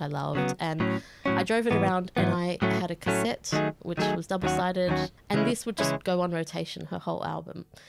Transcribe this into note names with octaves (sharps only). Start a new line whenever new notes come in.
C#3 F#3 B3
A2 F#3 C#4
A2 F#3 C#4
G#2 E3 B3
G#2 E3 B3
A2 F#3 A3 C#4
A2 F#3 A3 C#4
D#3 F#3 A3 D#4 G#4
D#3 F#3 A3 D#4 G#4
D#2 D#3 F#3 C#4 F#4
D#2 D#3 F#3 C#4 F#4
C#3 E3 G#3 C#4 E4
C#3 E3 G#3 C#4 E4